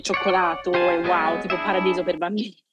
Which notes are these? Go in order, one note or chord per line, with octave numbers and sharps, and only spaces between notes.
C#5 D5 F#5
G4 C5 F5 G#5 A5
F#3 G#3 B3 D#5
D4 E4 G#4 E5